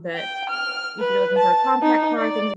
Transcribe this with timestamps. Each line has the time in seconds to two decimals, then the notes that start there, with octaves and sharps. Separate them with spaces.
0.16 G5
0.50 F6
1.00 B4
1.39 A5
1.82 D#4
2.18 D5